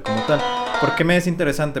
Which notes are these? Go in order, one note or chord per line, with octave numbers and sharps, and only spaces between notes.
C4
B3
A#3
B3
B3
A3
A#3